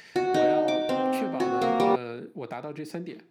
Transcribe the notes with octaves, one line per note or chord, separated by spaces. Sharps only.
F#4
D#4
D6
C4
F#4
A#3
G3